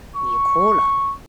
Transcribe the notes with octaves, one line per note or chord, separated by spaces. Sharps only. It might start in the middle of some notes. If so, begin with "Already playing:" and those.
C#6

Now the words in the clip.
你哭了。